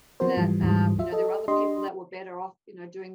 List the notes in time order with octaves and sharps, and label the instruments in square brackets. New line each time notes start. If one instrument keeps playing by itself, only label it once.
[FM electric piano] F3 B3 C4 F#4 A#4 C5
G#2 E3 F3 G3
D2 G#2 E3 G3
F3 F4 E5
A4 D#5
D4 G4 D#5 C6